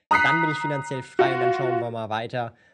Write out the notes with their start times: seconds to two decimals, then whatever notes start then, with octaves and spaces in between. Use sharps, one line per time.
0.11 A#5 D#6 F#6 B6 C7
1.19 F4 F#4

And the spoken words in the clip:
Dann bin ich finanziell frei und dann schauen wir mal weiter,